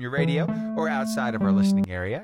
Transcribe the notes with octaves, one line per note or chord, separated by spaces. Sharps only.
E3
A3
G3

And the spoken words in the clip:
your radio or outside of our listening area.